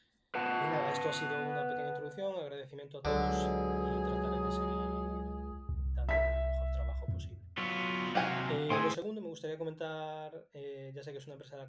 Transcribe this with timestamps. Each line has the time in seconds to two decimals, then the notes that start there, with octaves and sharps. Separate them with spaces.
0.35 B4 F#5 A5
3.05 C#2 B2 D3 F#3 G#4
5.69 C2
6.09 E5 B6
7.08 F2
7.58 F#3 B3 F4
8.15 C3 F#3 G4 F5 F#5 G#5
8.70 A2 C4 G#4 E5 G#5 C6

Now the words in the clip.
y nada esto ha sido una pequeña introducción agradecimiento a todos y trataré de seguir dando el mejor trabajo posible. Eh, lo segundo, me gustaría comentar, eh, ya sé que es una empresa de la